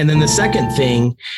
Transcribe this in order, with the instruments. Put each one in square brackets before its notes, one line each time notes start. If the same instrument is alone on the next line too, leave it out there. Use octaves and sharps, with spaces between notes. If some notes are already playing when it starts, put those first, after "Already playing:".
[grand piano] C2 A#2 F3 A3 A#5
A5
G5
A5